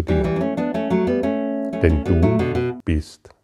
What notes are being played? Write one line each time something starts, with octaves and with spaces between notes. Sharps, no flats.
E3 G3
E3 G3
D4
A3 C#4
B3 D4
A3 C#4
F#3 A3
G3 B3
A3 C#4
A3 C#4
A3 C#4
G3 B3
F#3 A3
B2 D3
B2